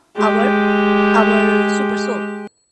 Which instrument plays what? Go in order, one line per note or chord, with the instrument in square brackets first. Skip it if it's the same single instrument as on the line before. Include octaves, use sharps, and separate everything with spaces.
[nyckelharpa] G#3 G4